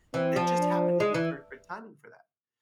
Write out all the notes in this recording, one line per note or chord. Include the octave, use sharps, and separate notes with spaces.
E3 C4
F3
D4
G#3
E3